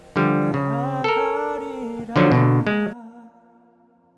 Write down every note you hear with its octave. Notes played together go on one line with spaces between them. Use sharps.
D3 F3 G3
C#3
A4 A#4
D3 F3 F#3 D#4
B2 D3
G#3